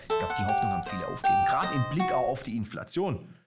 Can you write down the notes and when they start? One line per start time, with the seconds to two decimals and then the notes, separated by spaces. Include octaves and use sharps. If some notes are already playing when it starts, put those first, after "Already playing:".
0.10 A4 C5 E5
0.30 F#5
0.48 G4
0.86 C5 D#5
1.24 G4 G5
1.63 C5 D#5
1.99 F#4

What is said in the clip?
Ich glaube, die Hoffnung haben viele aufgegeben. Gerade im Blick auch auf die Inflation.